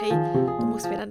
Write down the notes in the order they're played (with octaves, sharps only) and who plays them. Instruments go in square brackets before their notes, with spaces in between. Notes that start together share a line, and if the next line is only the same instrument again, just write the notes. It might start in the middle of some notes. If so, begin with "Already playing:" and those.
Already playing: [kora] G#4
[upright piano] D#3 [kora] F3
[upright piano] C3
[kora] G#4
[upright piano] A#2
[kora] F3